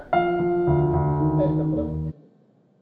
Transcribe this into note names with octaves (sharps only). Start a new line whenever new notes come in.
F3 F5
F3
D2
D2
D#3
D#3
D#2